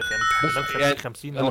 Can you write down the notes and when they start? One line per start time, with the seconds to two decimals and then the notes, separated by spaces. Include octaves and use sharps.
0.01 F#6
0.11 A#6
0.21 E6
0.31 C#7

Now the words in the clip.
احتمال 50 يعني 50 أنا.